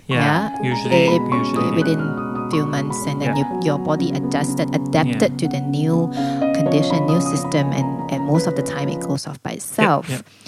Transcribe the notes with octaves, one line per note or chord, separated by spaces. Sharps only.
C#6
B5
A#5
C#4 G#5
G#5
G#3
A#5
G#3
A#5
B2 B5
C#4 C#6
G#3 D#6
C#4 F#6
F6
B2
D#6
B2
D#6
B2 C#6
G#3
B5
C#4
B3 G#5
A#5
G#5
F#3
F#3
C#3
B3
C#3
C#3
B3
C#3
C#3 F#5
C#3
B3
C#3 F5
C#3 D#5
F3 C#5
C#3 B5
D#6
C#4
D#6
C#4
B5
A#3 G#5
A#5
C#3
A#5
C#3
A#5
C#3 B4
C#4
F3